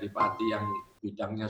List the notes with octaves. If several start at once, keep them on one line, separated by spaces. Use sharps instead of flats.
C6